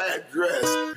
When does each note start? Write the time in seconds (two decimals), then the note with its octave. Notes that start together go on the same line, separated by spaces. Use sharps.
0.63 D#4 B4 D#6 G6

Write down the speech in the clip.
address.